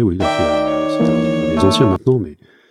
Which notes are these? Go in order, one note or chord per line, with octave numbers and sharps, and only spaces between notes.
D#3 D5 E5 G5
C#5
E3 A#3
A3